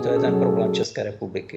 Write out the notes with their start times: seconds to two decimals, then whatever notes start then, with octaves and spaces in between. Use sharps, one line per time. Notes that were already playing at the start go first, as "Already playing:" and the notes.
Already playing: B2 G#4
0.09 C#4
0.16 A4
0.26 F#3